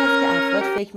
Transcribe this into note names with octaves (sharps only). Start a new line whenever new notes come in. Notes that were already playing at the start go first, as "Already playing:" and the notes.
Already playing: C#4 A#4
G4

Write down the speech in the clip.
هست که افراد فکر